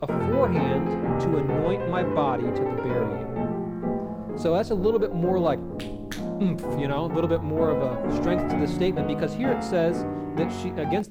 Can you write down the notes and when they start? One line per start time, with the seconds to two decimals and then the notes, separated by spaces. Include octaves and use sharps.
0.08 F#1 F2 C3 F3 A3 A#4
0.20 A4
0.32 B4
0.43 A#4
0.55 E2 C#3 F3 A3 C4 A4
0.71 G#4
0.86 G#4
1.02 E2 C3 D#3 G3 A#3
1.18 G4
1.33 G#4
1.49 C2 B2 G#3 A4
1.65 B4
1.80 C5
1.96 G2 E3 A3 C5
2.11 B4
2.26 A#4
2.42 G2 E3 G3 C4 G#4
2.54 G4
2.66 A4
2.78 A#4
2.89 C2 B2 F#3 A3 C#4 B4
3.01 A#4
3.12 A4
3.24 A4
3.36 B1 A2 F3 G#3 A4
3.51 G4
3.82 A#1 A2 E3 G#3 G4
4.29 F#2 D#3 F#3 A#3 G#4
4.76 G2 E3 G3 B3 A4
4.88 A#4
4.99 C5
5.11 F5
5.23 F2 C#3 F3 A#3 C#4 C5
5.38 B4
5.69 A1 G2 E3 G#3
6.16 G#2 F3 A#3 C#4
6.63 E2 C3 D#3 F#3 A#3 B4
7.10 F#1 E2 C#3 A4
7.57 G#2 E3 A3 C4 A4
7.68 B4
7.80 B4
7.92 C#5
8.03 E1 D2 D3 F#3 A#3
8.15 D5
8.27 D#5
8.38 E5
8.50 F2 D3 F#3 A#3 C#4 F#5
8.96 G#2 D#3 G#3 B3
9.43 E2 C#3 F#3 A3 F5
9.91 G2 D#3 F#3 B3
10.37 F#2 C#3 F#3 A#3 F#5
10.84 F#3 A#3 G5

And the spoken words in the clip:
aforehand to anoint my body to the burying. So that's a little bit more like, oomph, you know, a little bit more of a strength to the statement because here it says that she, against